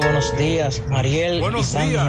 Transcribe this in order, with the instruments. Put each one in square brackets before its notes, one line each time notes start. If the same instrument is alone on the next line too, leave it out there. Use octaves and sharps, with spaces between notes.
[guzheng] A4 A#4 C#5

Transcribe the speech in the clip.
Buenos días, Mariel Buenos y Sandy días.